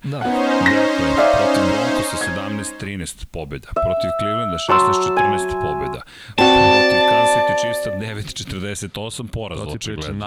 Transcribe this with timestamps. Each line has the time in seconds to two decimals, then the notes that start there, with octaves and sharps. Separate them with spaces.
0.21 B3 C#4 D#4 C5 F#5
0.66 A#6
1.17 D5 E5 F5
2.21 G#6
3.76 E5
4.68 F#3 A5 C6 E6
5.17 G#5
6.38 C4 F#4 D5 A5